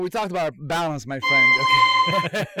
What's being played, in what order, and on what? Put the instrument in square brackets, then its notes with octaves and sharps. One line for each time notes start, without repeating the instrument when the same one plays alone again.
[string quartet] C6